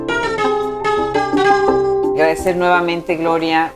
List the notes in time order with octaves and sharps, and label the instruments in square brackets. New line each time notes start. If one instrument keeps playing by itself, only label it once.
[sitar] A#4
A4
G#4
G#4
G4
F#4
G4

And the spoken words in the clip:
Agradecer nuevamente, Gloria.